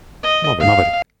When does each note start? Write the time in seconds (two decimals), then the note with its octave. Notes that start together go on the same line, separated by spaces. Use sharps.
0.23 D#5
0.60 F5